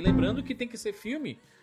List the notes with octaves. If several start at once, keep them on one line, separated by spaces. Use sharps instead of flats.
A#1 G#2 F3 C4